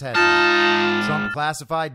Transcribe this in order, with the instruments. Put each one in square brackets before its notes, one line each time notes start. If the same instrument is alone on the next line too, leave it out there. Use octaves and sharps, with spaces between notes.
[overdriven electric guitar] G#2 A5 [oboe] D#4 [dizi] F4 [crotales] F6 A6 E7